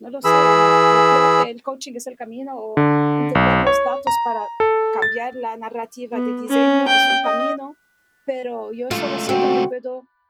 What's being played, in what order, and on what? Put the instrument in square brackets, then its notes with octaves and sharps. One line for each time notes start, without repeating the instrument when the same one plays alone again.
[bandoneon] E3 G#4 B5 E6
[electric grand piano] D3
B1
C#5
A#5
A4
A6
[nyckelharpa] B3
C#4
G5
D#5
[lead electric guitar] C#2 A3 [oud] F4
[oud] C4 [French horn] F#4